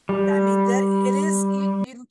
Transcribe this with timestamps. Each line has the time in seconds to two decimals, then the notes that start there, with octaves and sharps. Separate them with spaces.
0.09 G3